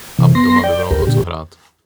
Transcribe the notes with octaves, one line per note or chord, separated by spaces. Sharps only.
C3 E3
B3 C6 A#6
D5 G5
D2 G4 A#4
A#2 D3 G4